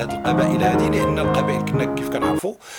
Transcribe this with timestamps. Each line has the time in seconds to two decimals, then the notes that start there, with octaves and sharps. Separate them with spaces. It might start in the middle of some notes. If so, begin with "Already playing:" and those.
Already playing: C#2
0.09 F5
0.24 G#1 G#2 F3 F#5
0.38 D#5
0.62 F#4
0.74 D#2 D#3 G#3 A#4
0.99 C5
1.23 G#1 G#2 D#3 C5
1.73 C#2 C#3 G#3
2.22 D#3 G#3 C#5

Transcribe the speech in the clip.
هذه القبائل هذه لأن القبائل كنا كيف كنعرفوا